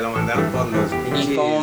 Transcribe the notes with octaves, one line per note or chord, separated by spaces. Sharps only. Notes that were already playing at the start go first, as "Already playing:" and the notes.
A1 A4
G2 E3 A3
A1
G2 E3 A3
E2 G4
D3 F#3 A3